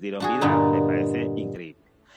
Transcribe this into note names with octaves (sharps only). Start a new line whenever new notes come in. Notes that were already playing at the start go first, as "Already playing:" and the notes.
D4 F#4 G#4
G2 A#2 D3 B3 D#4